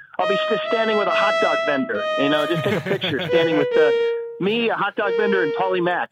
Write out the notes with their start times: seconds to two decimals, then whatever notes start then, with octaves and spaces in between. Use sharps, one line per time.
0.21 D#5
0.65 E5
1.09 E5
1.97 D#5
3.29 B4
3.73 A#4
5.05 A#4